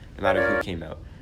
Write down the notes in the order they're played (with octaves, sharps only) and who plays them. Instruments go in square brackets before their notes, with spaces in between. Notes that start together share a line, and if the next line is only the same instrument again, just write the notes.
[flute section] C#5
C#4 F4 A#4 C#5 D5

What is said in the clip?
no matter who came out.